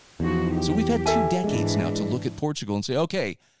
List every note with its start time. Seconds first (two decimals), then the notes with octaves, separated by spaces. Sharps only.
0.20 E2 F3 D#4 F#4
0.53 G4
1.06 A4 E5 G#5
1.44 G#2 E3 G#3 D4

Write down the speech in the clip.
So we've had two decades now to look at Portugal and say, okay,